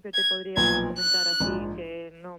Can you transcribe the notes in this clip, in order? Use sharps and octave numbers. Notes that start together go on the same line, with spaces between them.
G#6
B1 A#2 F3 B3 G#6
F#6
A#1 G#2 F3